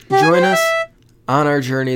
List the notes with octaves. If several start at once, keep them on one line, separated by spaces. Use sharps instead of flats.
G4
G#5
C5
G5
E5